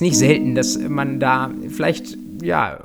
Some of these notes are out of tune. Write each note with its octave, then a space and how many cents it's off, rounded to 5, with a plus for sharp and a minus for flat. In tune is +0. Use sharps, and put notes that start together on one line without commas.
G3 +40 B3 +0 D#4 +0